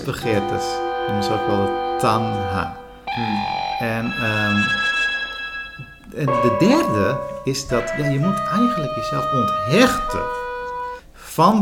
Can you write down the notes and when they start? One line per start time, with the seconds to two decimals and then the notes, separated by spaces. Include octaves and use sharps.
0.22 B3 F4 G5
3.08 G5 G#5
4.05 E6 G#6
6.28 C#5 D5 B5
7.70 E5
8.23 D#5
10.08 B4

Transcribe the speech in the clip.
begeer. begeertes. Noemen ze ook wel het tanha. Hm. En, ehm, en de derde is dat ja, je moet eigenlijk jezelf onthechten van